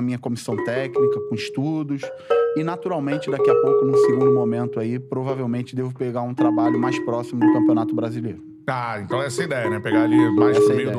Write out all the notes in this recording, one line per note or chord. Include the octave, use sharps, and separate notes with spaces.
G4
F4
G4
G#4
C5
A#4 C#5
C5
G4
G#4
A#4
G#4
G#4
F4
G4
G#4
G4
D#4
F4
G4
F4
F4
D#4
F4
F4
G4
F4
D#4
D#4
F4
G#4
G#4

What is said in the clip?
minha comissão técnica, com estudos e naturalmente daqui a pouco num segundo momento aí provavelmente devo pegar um trabalho mais próximo do Campeonato Brasileiro. Ah, então essa é a ideia, né? Pegar ali mais Essa pro é meio do